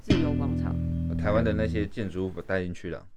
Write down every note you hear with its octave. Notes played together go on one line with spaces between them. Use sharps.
E2 B2 D4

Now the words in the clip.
自由广场，台湾的那些建筑物带进去了。